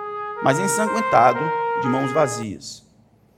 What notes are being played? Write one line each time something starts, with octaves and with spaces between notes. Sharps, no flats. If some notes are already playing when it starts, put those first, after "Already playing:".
Already playing: G#4
A#4
C5
A#4
G#4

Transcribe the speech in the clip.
mas ensanguentado e de mãos vazias.